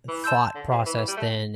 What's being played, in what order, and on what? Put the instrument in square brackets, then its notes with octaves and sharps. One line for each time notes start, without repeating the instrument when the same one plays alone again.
[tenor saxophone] E3
[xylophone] D5 A5 C6 E6 G6
[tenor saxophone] D3
C3
E3
E3
G3
A3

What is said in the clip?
thought process then